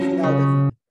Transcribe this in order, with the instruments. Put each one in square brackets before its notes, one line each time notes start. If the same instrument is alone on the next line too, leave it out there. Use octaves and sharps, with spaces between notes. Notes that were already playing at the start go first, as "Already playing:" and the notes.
Already playing: [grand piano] F#3 C#4 F4
[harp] C#3